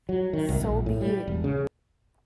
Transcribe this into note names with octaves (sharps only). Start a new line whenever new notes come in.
F#3
D#3
C2
A#1
A2
G3
E1
C#3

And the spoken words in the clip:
so be it.